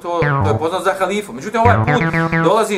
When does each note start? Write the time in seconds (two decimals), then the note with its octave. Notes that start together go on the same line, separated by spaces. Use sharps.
0.22 D3
0.31 C#3
0.41 G2
0.50 A2
1.65 G2
1.75 A2
1.87 D3
2.01 E3
2.13 E3
2.32 E3